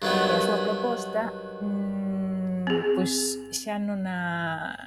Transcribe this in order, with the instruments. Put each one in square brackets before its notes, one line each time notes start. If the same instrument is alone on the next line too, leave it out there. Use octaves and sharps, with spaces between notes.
[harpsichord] G2 D#3 F#3 B3
[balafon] C4 G#4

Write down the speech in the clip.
e a súa proposta mmm, pois xa non a